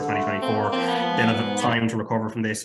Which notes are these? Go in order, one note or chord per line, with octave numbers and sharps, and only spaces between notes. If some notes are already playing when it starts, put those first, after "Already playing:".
Already playing: D3
A3
A#3 C4
F3 C4
B3
G#2
G#2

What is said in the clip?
2024. They'll have time to recover from this.